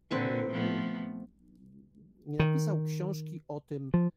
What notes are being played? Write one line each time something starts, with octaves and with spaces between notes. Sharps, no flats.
A#2 D3 C4 B4 C#6
F3 A3 B3
D#3
F3